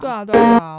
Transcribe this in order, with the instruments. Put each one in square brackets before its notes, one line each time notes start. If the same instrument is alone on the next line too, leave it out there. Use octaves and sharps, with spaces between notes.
[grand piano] A#3